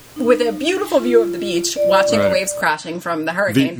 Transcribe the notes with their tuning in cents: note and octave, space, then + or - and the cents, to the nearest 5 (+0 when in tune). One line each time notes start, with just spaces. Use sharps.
D#4 -30
F4 -20
D5 +5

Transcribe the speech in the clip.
with a beautiful view of the beach, watching the waves crashing from the The hurricane.